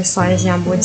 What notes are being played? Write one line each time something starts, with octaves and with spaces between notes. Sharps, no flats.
G#2
F3 A3